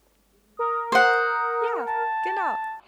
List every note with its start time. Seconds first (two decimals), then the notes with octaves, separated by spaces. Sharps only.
0.59 A#4 D#6
0.92 C5 F#5 D#6
1.88 A5